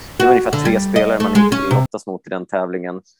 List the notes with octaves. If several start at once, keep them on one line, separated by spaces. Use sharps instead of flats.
F#4
D3
G3
D#5
A3
G#3
C#4
C3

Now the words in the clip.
det var ungefär tre spelare man inte ville lottas mot i den tävlingen